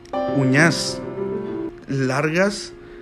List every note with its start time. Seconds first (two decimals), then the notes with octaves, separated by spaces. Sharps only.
0.13 C4 D5 G5
0.28 C3
0.43 C3
0.58 G3
0.73 C4
0.88 C3
1.03 C3
1.18 G3
1.32 A3
1.47 A2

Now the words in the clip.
uñas largas